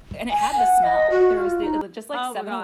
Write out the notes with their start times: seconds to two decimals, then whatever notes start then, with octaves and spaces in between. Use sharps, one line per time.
0.31 G#5
0.56 F#5
0.83 D#5
1.11 F#4
1.37 F4
1.63 D#4